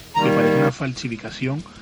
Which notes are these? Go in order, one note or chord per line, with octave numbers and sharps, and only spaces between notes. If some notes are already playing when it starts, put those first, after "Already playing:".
D#3 G3 A#3 A#5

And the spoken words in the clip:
y que parece una falsificación